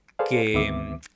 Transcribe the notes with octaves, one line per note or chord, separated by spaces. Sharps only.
G#4 A4 B4 C5 D5 F5
D2 D#3 B3 C4 E5 D6